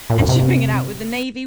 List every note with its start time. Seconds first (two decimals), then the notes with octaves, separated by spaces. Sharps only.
0.10 A#2
0.19 F#2
0.29 C3